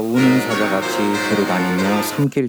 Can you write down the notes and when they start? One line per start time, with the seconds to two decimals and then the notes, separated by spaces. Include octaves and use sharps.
0.16 G#2 F#3 A#4
0.48 C3 D#3 F#3 C#5
0.80 A#2 F#3 C5
1.12 G#2 D#3 F#3 C5
1.44 F#2 F3
1.76 G#2 C5
1.82 F3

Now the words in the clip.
우는 사자같이 두루다니며 삼킬